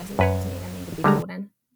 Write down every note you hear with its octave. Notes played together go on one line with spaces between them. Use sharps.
F#2 B4 C#5
D3 G3 G#3 A#5